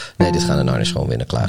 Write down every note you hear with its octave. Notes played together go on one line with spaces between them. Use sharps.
F3